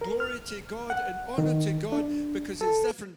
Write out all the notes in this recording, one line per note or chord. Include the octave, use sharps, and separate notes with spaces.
A#4
F6
F#5
D#3
D4
A4